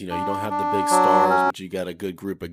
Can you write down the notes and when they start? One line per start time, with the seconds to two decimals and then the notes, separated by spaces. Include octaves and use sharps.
0.11 D4
0.50 D4
0.91 F#3
1.30 C#4